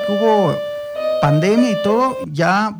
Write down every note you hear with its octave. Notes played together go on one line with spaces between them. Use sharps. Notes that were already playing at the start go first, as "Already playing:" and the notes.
Already playing: D5
D#5
D#5
D5
C5